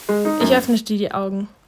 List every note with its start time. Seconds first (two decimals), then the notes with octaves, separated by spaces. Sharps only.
0.09 G#3
0.25 D#4
0.41 F#2